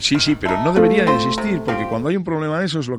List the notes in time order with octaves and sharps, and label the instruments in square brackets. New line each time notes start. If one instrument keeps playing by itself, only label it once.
[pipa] D#3
A3 D#4
[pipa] F3 [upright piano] A3
[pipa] C4 F4 C5
C3
F3 C4 G4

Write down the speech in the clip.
Sí, sí, pero no debería de existir, porque cuando hay un problema de esos lo